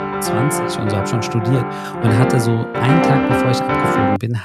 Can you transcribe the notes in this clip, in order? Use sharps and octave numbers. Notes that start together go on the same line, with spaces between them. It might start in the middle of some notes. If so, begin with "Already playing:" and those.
Already playing: D3 G3
G3
F3
D3
F3
G3
F3
D3 G3
D3 G3
F3
D3
F3
D3 G3
F3
A#3
G3 C4
F3 A#3
D3 G3
G3 C4
A#3 D4
C4
D4
G3 C4
D3 G3
F3 A#3
G3 C4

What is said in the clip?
20 und so, habe schon studiert und hatte so einen Tag bevor ich abgeflogen bin,